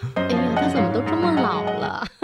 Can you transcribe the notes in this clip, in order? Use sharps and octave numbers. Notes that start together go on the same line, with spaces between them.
F#2 C5 D#5
F3 C#5 F5
C#3
F#2 D#5 F#5
G#2 C#5 F5
G#2
G#2
F#3
G#3 D#5 F#5
G#3
D#5 F#5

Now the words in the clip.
：“哎呀，他怎么都这么老了？”